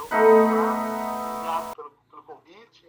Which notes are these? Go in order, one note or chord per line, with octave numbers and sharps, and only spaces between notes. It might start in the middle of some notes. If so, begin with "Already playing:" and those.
A3 B3 D#4 B4